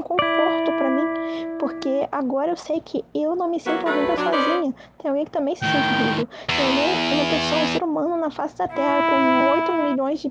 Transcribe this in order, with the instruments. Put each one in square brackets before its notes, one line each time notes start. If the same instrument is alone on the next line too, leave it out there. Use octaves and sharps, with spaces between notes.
[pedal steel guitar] E4 D5
[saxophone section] F#3 A#3 B3 E4 F#4
F#3 A3 B4
F#3 D4
C#4 D#4 B4 C5 D5
[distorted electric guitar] A2 D#3 [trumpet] G5
[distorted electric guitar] E2
[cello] E4